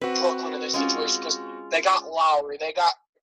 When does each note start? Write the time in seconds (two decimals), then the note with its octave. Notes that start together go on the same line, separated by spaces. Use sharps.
0.01 C4 F#4 B4
0.74 G#3 C#4 F4